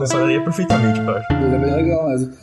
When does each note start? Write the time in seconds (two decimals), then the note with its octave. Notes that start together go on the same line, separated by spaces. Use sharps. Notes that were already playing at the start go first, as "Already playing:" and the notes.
0.10 E4
0.70 A2 A3 F5
1.30 E2 C#3 D4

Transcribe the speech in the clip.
funcionaria perfeitamente, eu acho. Seria bem legal mesmo.